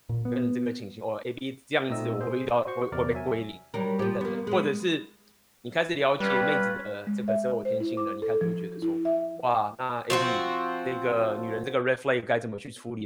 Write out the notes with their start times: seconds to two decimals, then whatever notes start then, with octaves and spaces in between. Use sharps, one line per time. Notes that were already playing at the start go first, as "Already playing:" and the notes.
0.09 A#2
0.25 B3
1.89 A#2 A3 C4 D#4 D#5 E6
2.21 G#4 C5
2.67 F#4 C5 C#6
2.92 E2 C3 A#4 D5
3.14 F#3 E5 G#5
3.74 F#3 G3 A#4
3.99 F3 G4
4.21 A#3 B3
4.47 G#3 B3
6.20 G3 C#4 F4 B4
7.07 G#3
7.28 E5
7.65 C5
7.81 E4
7.97 D6
8.22 A4
8.41 F3
8.82 E4
9.05 E5
10.10 F3 C4 F#4